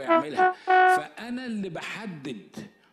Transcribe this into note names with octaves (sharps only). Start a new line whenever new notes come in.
E4
F#4
F#4